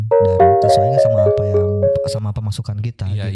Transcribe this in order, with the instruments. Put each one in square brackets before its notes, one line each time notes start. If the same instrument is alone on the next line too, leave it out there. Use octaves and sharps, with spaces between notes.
[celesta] A#4 C#5 A#5
G4 F5
D#5
C#5 F5
C#5 D#5
D#5
G#4
G#4
C#5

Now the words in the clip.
dan sesuai nggak sama apa yang sama pemasukan kita Iya gitu.